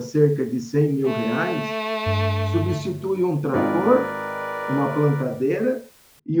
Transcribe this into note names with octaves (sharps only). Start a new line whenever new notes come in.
A3
G2
G#1 D#4 F4 A#4 B4 D5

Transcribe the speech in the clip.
cerca de 100 mil reais substitui um trator, uma plantadeira e